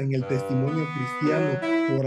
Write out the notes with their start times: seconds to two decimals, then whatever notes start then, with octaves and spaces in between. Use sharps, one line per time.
0.20 G2
0.66 B3
1.25 F#3
1.62 E4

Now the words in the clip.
en el testimonio cristiano por